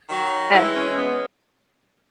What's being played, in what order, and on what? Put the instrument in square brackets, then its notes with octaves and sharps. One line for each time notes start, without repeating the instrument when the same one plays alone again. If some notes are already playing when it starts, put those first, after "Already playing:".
[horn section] D#3 F#3
[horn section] E3 G#3 [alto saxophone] E4
[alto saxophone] C#4
B3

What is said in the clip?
É.